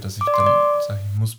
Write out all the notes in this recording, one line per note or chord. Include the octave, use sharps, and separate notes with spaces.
D6
D5
C6
D6
D5